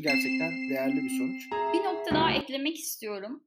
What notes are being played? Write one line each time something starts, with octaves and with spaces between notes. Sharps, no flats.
C4 C7 E7
G#4 E5 A#5
C#2 F#3 G3 A3 E4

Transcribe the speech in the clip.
Gerçekten değerli bir sonuç. Bir nokta daha eklemek istiyorum.